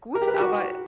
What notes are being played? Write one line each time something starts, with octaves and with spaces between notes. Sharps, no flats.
A#4
G4
B4
G4
F#4